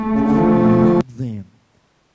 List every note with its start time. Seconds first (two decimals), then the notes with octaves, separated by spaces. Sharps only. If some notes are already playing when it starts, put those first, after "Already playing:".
Already playing: A3
0.15 C#3
0.25 D3
0.36 F3